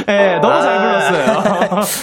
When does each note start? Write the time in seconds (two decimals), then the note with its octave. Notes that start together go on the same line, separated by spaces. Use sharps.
0.17 G3 A3 B3 D#4